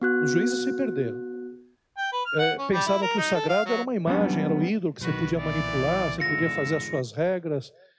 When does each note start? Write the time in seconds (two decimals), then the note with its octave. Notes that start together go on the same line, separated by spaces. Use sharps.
0.02 B3 F#4 F#6
1.98 G5
2.12 B4
2.25 F6
2.39 F#5
2.58 C#4
2.72 G3
2.86 E4
3.01 A#4
3.18 D#4
3.34 A4
3.48 F5
3.65 F#3
4.07 F#3 G3 B3 C#4 D4
5.02 B1 D3 D#3 F#4 B4
5.38 A#2 E3 B3 D5
6.20 E2 G#2 D3 F4 E6 A#6 C#7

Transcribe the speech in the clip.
Os juízes se perderam. É, pensavam que o sagrado era uma imagem, era o ídolo que você podia manipular, você podia fazer as suas regras.